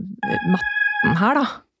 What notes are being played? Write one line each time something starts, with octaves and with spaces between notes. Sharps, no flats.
G#5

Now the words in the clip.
matten her, da.